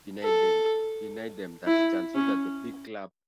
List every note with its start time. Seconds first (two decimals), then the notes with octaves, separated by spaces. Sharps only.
0.24 A4
1.67 E4
2.15 C#4